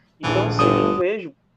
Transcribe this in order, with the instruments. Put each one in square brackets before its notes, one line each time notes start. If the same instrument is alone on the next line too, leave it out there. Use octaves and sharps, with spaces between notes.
[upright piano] D#1 A#1 G#4 [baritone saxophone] E3
[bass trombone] G1 [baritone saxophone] D3 [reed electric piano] D#6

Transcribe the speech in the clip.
Então, assim, eu não vejo